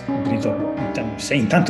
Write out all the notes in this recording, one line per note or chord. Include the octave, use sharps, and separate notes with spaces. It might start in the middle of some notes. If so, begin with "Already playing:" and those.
Already playing: C2 B2 G3
C#4
C#4
D4
D#4
D2 D3 G3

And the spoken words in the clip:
imprenditore, sei intanto